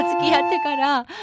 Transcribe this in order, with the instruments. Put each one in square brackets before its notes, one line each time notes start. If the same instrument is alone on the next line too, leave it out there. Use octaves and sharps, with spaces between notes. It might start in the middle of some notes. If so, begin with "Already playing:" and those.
Already playing: [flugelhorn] F4 [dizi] A5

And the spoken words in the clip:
付き合ってから、